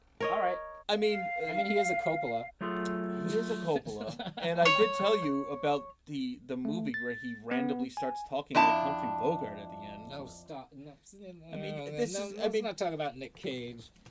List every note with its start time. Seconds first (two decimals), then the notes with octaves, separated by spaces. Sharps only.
0.20 A#4 C#5 D#5
0.98 F5
2.61 F#3 A3 F4 G#4
4.65 C#5 C#6
6.65 A3
6.94 A6
7.51 B3
7.97 G#5
8.55 F2 D4 E4 A5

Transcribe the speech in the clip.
All right. I mean, uh, I mean, he is a Coppola. he is a Coppola, and I did tell you about the the movie where he randomly starts talking like Humphrey Bogart at the end. No, stop. No, I mean, no, this no, is- I let's mean- not talk about Nick Cage.